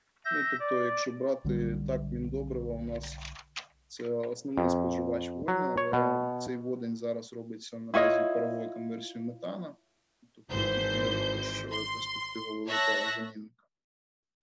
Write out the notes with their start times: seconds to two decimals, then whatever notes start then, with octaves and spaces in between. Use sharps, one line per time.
0.25 E5 G6 A#6
0.60 D5
1.44 B1 D3 G3
4.58 F2
5.48 F#3
5.77 C#5
5.93 B2
7.94 E4 F4 C#5 D#5
10.50 G#1 E3 C5 G6
11.71 C6
12.67 C#5 E5 A5 F#6 A#6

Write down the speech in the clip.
Ну тобто, якщо брати так, міндобрива у нас це основний споживач водня, але цей водень зараз робиться наразі паровою конверсією метана. Тобто тут є також е, перспектива велика замінника.